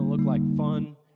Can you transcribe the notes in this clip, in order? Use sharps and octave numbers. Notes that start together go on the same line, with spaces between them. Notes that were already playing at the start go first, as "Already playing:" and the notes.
Already playing: D3 G3 A#3 D#4
D3 G3 A#3 D#4